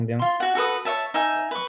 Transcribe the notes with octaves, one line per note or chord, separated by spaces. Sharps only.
F4 C6
F#4 F#5
F#4 A4 B4 D#6
C#5 D#5 E5 A5
D#4 E5 G#5
B4 C#6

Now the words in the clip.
de biens. Ils